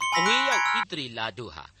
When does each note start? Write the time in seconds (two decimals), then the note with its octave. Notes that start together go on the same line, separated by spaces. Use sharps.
0.01 C6 C#7 G7
0.12 G#5 B5 E6 A#6 B6 F7
0.26 C#6 F#6 D7
0.51 A#5 B5 G#6 C#7 D7
0.66 E6 F6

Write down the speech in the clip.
အဝေးရောက်ဣတရီလာတို့ဟာ